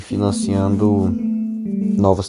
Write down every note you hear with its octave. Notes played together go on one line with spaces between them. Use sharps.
B3
A3
G3
A3
A3
A3
B3
A3
G3
A3